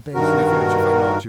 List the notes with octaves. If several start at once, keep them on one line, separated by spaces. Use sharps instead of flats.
G2 D#3 F#4 A#4